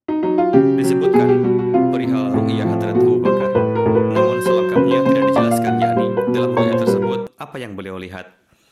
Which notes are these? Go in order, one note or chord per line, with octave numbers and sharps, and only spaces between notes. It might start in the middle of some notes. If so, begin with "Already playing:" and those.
D#4
F#3 D#4
F4
C#3 G4
F#3
G4
B2 G#4
G4
G3 F#4
F#4
C3 F4
C3
A2
F3
B2 F#4
G3 C5
C5
A2 B4
A#4
A2
B4
F#3 C5
F#3 C5
C#3 B4
C5
C#3 C5
C5
A#2 D5
F5
A#2 F#5
F5
G3 C5
B4
B2
C5
A#2 C#5
C5
G3 B4
A#4